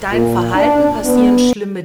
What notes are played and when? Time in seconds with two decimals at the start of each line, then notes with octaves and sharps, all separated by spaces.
0.11 A#2
0.55 D4
1.05 B3